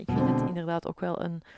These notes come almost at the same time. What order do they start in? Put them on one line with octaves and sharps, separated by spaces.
B2 G#3 D3 C4